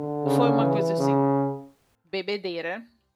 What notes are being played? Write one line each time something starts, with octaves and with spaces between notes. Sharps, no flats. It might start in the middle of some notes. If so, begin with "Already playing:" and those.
Already playing: D3
C#3
E3
C#3